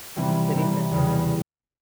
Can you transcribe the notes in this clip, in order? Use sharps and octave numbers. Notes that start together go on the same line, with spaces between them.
C3 E3 G3 C4
C3 E3 G3 C4
E2 C#3 E3 G3